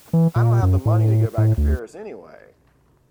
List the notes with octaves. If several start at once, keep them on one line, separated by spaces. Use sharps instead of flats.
E3
A#2
F#2
A2
A2
D2